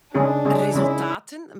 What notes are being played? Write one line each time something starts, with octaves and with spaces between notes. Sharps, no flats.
C#3 G#3 C#4 D4 G#4
C#3 G#3 C#4 G#4
C#3 G#3 C#4 E4 G#4